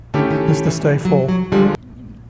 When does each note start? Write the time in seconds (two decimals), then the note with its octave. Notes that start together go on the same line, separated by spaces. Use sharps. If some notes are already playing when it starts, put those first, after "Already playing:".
0.14 D3 A3 C#4 E4 G4
0.31 D#3
0.48 D#3
0.66 E3
0.83 F3
1.05 F#3
1.29 F#3
1.52 D3 F3 G3 G#3